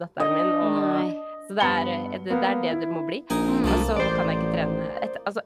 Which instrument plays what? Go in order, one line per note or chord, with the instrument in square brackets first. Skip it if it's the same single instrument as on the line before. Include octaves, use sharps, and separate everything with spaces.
[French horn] D4 [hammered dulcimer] D#5
[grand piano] G2 B3 B5 C#7 G7
A#3 B3
E4
[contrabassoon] A#1 [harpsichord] D#4 A#4 G#5
[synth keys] C2 A5 [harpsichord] F3 G#3 A#3
[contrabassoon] A1 [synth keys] C5 D5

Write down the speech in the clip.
datteren min. Og, Nei. så det er, det, det er det det må bli. Mm. Og så kan jeg ikke trene et, Altså